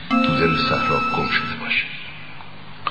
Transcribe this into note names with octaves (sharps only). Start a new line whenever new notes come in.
A#3 C4 E6